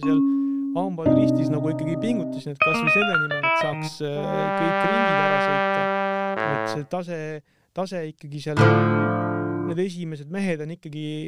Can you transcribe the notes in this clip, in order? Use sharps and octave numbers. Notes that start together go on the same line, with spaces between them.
C#4
C3 D4 D#4 D#5
D#5
A#3
D#5
F5
F6
D5
E4
D#5
D#3
G3
A2
A2 D3 F3